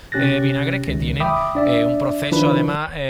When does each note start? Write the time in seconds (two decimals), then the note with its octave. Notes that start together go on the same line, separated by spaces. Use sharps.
0.12 C3 C#4 G4 F#6 A6 A#6
0.87 C#2 D#3
1.20 E5 G5 B5 D6 D#6
1.55 D4 D5 E5
2.31 D#3 F3 D4 E4 B4 B5